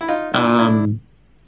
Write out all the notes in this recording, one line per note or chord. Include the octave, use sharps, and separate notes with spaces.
E4
D#4 F4
D4 E4
D4 E4